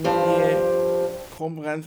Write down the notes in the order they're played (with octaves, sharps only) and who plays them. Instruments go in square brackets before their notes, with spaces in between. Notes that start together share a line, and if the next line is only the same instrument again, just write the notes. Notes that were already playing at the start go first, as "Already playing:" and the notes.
[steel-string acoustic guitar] G2 F3 G4 C5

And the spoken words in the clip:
Medienkonferenz